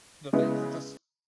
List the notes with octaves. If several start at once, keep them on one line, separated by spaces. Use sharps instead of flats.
C#3 G#3 B3 E4